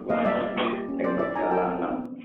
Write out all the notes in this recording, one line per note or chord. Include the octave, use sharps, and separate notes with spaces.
A#3 D#5 F5
G3 D5 E5
F4
A#3
G4
C#4
G4 C5 D5
E4 D5 E5
D#4 G#5 A#5
F#4 G5 A5
C4
D#4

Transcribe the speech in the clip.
Gampang neng perjalanan.